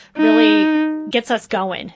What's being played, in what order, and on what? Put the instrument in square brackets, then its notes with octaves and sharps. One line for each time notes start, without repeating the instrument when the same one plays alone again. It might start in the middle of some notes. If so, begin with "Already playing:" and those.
[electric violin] D#4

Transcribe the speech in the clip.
really gets us going.